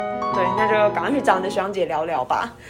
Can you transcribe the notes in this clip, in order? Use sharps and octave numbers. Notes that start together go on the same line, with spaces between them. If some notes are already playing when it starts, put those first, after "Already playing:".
Already playing: G#3 D#5 F#5
B3
C#6
B2 B5
A#5
B3
G#5 B5
F3
G#3
C#4
A#3